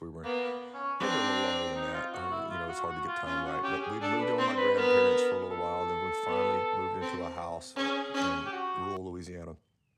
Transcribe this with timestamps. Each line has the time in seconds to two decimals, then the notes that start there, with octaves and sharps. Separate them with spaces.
0.24 A#3 B3
0.74 C#4
1.00 C4 D4
1.76 D#4
1.94 F4
2.13 F#4
2.31 E4
2.50 F4
2.69 F#4
2.88 F#4
3.07 F4
3.26 C#4 F4
3.45 F#4
3.63 C#4 G4
3.82 G#4
4.01 D4 A4
4.20 B4
4.38 C4 C5
4.57 B4
4.76 B3 A#4
5.51 A4
6.27 B3
7.02 C4
7.76 C#4 G#4
8.14 C#4
8.46 G4
8.52 F#4